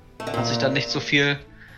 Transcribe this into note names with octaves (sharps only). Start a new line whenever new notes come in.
A3
D3
A#2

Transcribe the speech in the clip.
hat sich dann nicht so viel